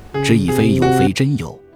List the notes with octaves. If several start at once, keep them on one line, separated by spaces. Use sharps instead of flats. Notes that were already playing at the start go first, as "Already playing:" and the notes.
C#3 G#4
C3 G#4
F#4